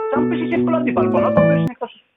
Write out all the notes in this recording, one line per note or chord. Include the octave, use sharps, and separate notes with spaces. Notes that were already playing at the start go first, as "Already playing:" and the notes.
Already playing: A4
B2
B2
A2 F#4
D5
E3 D5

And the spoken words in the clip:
Θα μου πεις είχε εύκολο αντίπαλο, το οποίο είναι εκτό